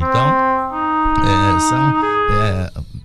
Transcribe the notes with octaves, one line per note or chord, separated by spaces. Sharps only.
C4
D#4
G#4